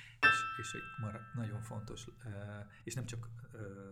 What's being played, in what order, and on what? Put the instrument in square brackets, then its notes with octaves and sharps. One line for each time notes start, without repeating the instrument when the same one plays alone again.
[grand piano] E6 G6 A6 E7